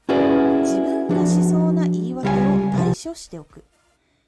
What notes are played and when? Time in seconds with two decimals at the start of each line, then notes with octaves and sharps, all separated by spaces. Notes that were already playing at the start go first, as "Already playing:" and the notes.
0.09 C#4 E4 F#4 G#4 B4 D5
1.09 F3 D4 F#4
2.23 C#2 G3 F4 G#5
2.74 C2 F3